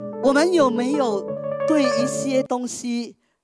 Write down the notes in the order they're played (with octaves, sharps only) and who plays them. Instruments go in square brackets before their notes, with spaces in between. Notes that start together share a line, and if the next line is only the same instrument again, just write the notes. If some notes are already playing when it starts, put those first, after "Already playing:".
Already playing: [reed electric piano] B2 G#3 D4 D5
A4
B4
C#3 E3 G#3 C#4 A4
B4
A4
D5
D3 A3 D4 C#5
D5
C#5
D5
C#5
D5
C#5
D5
C#5
D3 A3 C#4 D5
C#5